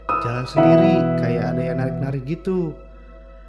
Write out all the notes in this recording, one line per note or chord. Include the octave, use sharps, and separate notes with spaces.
D#6 E6
B2 E3 E4 E5 F#5